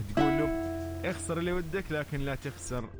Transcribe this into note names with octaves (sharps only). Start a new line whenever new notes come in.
E4 E5 F#5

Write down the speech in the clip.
تقول له اخسر اللي ودك لكن لا تخسر